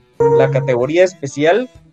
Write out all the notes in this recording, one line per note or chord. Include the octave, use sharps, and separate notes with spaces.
C#3 A#4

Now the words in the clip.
La categoría especial